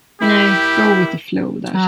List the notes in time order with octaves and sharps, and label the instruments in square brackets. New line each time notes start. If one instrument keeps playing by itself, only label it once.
[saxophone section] G3 A#3 E4 [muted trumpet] G4